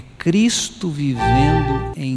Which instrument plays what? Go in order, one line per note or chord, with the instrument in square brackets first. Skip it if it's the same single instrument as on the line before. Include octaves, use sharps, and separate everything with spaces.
[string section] A#1 G4 A5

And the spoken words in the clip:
Cristo vivendo em